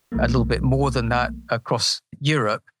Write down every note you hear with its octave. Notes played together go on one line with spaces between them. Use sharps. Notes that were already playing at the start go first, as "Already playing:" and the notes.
B1 E3 G3 A3 A#3